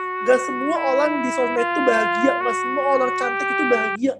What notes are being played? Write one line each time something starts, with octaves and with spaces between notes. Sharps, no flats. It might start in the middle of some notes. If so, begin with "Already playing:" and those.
Already playing: F#4
E4
F4
F#4
G4